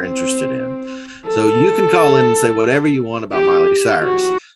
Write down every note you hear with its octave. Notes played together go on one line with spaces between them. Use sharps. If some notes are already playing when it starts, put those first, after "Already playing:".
Already playing: C4
A4
G4
F#4